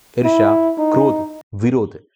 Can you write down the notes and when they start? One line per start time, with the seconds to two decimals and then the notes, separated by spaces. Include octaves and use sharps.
0.24 E4
0.78 D#4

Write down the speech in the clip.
ईर्ष्या, क्रोध, विरोध,